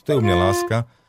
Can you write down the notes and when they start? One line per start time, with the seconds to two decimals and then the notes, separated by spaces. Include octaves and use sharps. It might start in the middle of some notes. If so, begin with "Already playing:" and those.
0.09 D#5
0.15 A4
0.21 F4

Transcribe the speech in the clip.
To je u mňa láska.